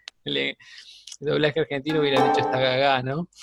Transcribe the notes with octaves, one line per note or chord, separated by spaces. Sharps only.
C#4
D3 G#3 C4 A4 F#5 G5